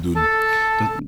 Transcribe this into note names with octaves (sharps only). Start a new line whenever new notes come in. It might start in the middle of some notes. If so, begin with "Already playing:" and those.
A4 A5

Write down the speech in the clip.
doen. Dat,